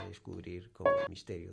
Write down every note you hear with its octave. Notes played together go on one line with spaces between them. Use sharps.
C#5